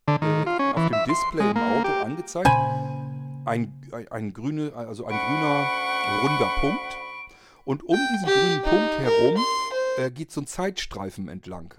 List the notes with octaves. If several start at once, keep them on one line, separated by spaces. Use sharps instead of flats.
D3
D#3
F4
C#4
E3
E5
C6
G#3
A#3
G4
A#2 C#3 C#4 C5 G#5 B5
D2 C#4 F#5 B5 C#6 D7
G5
G4
D#4
A#4
C6
C5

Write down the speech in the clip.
äh, auf dem Display im Auto angezeigt, ein, ein, ein, grüne, also ein grüner runder Punkt. Und um diesen grünen Punkt herum äh, geht so ein Zeitstreifen entlang.